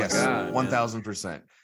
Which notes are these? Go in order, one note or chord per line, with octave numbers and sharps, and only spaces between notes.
G#1 D#3 F#4 G#4 D5 F6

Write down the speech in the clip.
yes, guy 1000%